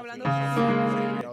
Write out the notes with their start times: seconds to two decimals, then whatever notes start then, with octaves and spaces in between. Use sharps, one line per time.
0.25 C#3
0.56 A#3
0.68 G#3